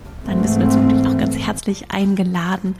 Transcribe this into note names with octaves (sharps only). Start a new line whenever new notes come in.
G#2 E3 A3 C4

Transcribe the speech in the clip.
Dann bist du dazu natürlich auch ganz herzlich eingeladen.